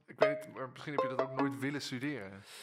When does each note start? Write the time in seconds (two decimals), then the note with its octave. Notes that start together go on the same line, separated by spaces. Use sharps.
0.22 D#5
0.98 C5
1.19 E5
1.39 C#4